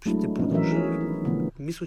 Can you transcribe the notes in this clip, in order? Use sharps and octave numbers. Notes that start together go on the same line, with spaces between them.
F#3 G#3 A3 D4 E4
F3 B3 C#4 D#4
E3 F#3 C#4 A#4 E5
G#4 C#5
E4
B2 D3 F3 A3 B3